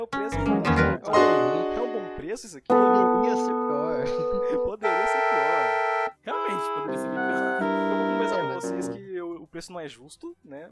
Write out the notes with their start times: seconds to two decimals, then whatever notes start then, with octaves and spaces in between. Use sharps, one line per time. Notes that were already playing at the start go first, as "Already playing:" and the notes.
0.13 C#4
0.32 G1 E3 A#4
0.46 F#3 G#3 A#3 C#4
0.65 E2 D#3 F3 A#3 B3 C#4
0.76 F4 A#4 B4
1.13 D4 F#4 G#4 D#5 C6
2.70 B3 A4
4.83 A4 A#4 E5 G5
6.30 E4 G#4
6.88 C2 C3
7.16 F#5
7.61 G2 E4 A#4
8.63 F#2 A#2